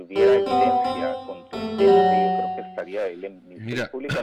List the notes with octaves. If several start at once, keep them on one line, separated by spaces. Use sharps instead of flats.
G3
C4
B3
C4
A3
G3
F#3